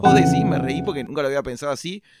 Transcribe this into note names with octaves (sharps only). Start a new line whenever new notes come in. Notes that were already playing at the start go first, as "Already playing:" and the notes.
F2 C#3 E3 F#5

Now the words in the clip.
vos decís, me reí porque nunca lo había pensado así,